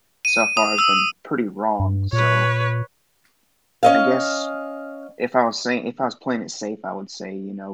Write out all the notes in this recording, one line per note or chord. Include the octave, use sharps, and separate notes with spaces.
D#7
D#6
E6
G2
A#2 B4 C#5
C#4 D#5 F5